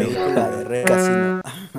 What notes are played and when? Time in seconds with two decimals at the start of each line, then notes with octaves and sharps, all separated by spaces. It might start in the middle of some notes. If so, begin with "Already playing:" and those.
0.15 F#4
0.83 F#3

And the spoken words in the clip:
Película de Red Casino.